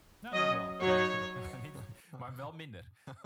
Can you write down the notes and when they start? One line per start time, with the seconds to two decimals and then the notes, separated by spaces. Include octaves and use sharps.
0.33 F#3 C#4 D#5
0.82 F#3 D#4 C#5